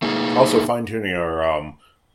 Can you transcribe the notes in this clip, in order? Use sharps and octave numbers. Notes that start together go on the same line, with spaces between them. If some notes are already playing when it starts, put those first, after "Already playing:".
A3 A#3 D#4 G#4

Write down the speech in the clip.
Also, fine tuning our, um,